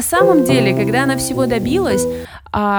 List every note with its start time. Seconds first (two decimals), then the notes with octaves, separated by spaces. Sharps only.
0.16 B4
0.20 F3 C5
0.49 C3
0.77 E4
1.05 C4
1.34 B2
1.62 E2
1.89 E2 B4